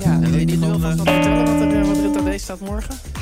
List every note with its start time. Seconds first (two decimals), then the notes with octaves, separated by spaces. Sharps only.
0.05 E3 B3
1.07 D4 C#5 D#5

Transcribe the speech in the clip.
Ja. En wil je niet nu alvast wat vertellen wat er, eh, wat er in het AD staat morgen?